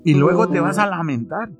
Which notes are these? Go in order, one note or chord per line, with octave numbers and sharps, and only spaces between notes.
F#3
F3
D3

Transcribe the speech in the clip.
Y luego te vas a lamentar.